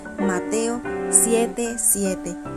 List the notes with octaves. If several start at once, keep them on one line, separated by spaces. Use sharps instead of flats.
D4 F#4 A#4
F#3 C4 F4 G4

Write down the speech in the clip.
Mateo 7:7.